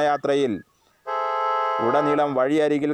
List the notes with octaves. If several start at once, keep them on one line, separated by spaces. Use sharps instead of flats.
G#4 A4 C5 E5